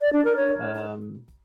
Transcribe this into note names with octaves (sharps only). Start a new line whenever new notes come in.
D5
D4
A#4
C#5